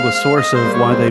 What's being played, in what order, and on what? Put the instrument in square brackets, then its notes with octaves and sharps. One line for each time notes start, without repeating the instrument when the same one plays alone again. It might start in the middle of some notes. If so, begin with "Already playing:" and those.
Already playing: [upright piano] G#3 A#3 C4 [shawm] F5
[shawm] D#5
[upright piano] G#3 [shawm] C5
[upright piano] G3 A#3
[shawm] C#5
[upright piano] G#3 C4 [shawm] C5